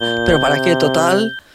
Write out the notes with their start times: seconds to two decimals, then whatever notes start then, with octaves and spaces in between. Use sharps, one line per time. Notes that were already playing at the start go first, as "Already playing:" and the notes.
Already playing: A#2 G6 G7
0.37 C3